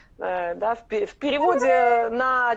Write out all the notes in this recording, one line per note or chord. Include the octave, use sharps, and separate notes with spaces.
A#5
A#4
C#5
B4
F5